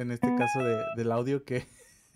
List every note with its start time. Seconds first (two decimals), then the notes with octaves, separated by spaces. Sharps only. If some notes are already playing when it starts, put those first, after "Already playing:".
0.23 B3
0.41 G#5
0.60 E5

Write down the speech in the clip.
en este caso de, del audio que